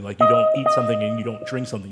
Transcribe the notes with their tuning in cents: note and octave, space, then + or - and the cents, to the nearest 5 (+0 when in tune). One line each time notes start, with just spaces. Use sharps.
D#5 +15
D#5 -10